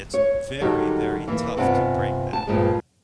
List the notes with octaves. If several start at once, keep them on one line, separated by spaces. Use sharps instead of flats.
C#5
D3 D#3 F#3 G3
E3 A#3
G2 C3 B3 F4 D5 G#5
A5
G2 A#2 F3 G#3